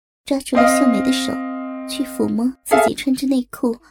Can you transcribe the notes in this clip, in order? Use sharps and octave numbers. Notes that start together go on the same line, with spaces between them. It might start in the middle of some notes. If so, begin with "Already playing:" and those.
C4 D#5 F5
G#4 A4 E5 F5 G#5